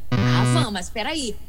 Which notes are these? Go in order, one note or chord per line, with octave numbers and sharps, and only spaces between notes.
B2
G2
B2